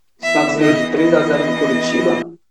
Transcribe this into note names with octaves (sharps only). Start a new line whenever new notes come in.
E3 B3 E4 E5
D#5
D#5